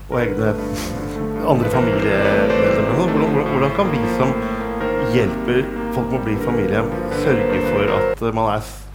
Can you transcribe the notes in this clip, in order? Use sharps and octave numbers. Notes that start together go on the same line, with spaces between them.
A#4
D3 B4
A3
G2
F3
D3
A3
G2
F3
B4
E3 A#4 C5
C3
A#4 C5
C3
D5
B4 C#5
A3
E3 C5 D5
C3
C3
A3
F3
A2
A2
A#3
F3
A2
A2
A#3
D#3 A#4 C5
A#3
C3
G3
D#3
A#3
C3
G3
D3 B4
A#4
A#3 B4
G2
F3
D3 B4
C5
A#3
B4
G2 C5
F3 B4
F#3 A#4 C5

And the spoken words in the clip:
og egne andre familiemedlemmer. sånn. Hvordan, hvordan, hvordan kan vi som hjelper folk med å bli familiehjem, sørge for at eh, man er,